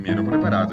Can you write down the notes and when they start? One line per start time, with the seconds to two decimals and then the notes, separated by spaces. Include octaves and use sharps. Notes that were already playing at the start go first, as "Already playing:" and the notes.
0.08 G#2 E4
0.26 B3
0.32 D#4
0.44 G#2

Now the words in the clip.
mi ero preparato